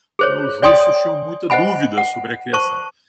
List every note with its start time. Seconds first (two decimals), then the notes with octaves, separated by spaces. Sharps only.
0.19 G#4 C5 C#5
0.62 C#5 D5 G5 G#5 C6 D#6
1.50 C5 D#5 F#5 G#5 B5
1.98 F#5
2.53 C5 A5 C#6